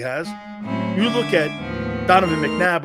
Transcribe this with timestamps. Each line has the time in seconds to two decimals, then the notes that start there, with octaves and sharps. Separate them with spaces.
0.24 G#3
0.64 A2 F#3 C4 C#4 E4
1.02 D3 G#3 C#4 E5 D6 G#6
1.59 D#2 A2 F3 B3
2.22 E2 A3 D#4 A#4 C6 F6